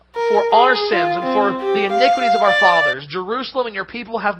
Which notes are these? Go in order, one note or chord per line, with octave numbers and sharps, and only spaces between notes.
A#4
G#4
F4
C4
G4
F5
D5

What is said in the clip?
for our sins and for the iniquities of our fathers, Jerusalem and your people have